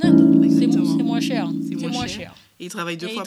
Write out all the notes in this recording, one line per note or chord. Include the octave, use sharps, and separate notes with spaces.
E3 G3 A3 C#4 D#4 E4